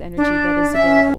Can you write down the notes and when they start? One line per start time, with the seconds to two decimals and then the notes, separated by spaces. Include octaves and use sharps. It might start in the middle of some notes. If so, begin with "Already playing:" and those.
0.17 D4
0.73 C#4 E5